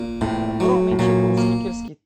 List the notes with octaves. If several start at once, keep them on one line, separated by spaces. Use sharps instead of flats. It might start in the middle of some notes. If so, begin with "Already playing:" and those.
Already playing: A#2
A2 C3
F#3
A2
A#2 F#3
A#3